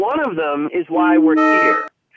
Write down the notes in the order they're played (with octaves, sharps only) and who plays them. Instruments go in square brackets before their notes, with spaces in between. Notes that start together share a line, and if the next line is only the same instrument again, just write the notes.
[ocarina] D#4
[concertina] A4 D#5